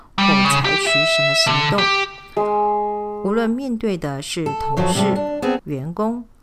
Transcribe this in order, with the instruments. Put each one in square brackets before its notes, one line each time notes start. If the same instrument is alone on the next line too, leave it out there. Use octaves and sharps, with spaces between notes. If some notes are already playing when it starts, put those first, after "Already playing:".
[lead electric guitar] G3
C#3
G4
E5
D3
G4
[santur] G#3 C6
[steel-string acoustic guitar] A4
F#2 F3 F#3
C3 G3 A3
D4
B3 C4 G#4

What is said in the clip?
或采取什么行动。无论面对的是同事、员工。